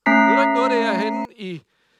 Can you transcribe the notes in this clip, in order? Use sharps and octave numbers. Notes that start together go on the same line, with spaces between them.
A3 C#4 A#5 B6 C7